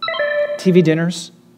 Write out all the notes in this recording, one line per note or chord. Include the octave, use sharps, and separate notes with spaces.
E6
E5
C6
D5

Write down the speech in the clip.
TV dinners?